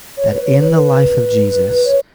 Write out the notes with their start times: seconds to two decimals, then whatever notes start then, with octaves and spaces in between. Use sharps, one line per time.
0.17 C#5
0.31 B4
0.45 C#5
0.59 B4
1.84 C#5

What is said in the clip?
that in the life of Jesus,